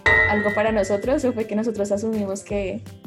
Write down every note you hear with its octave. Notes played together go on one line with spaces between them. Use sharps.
A#6 B6